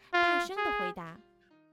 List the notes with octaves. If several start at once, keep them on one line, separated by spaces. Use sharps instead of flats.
F4
G#4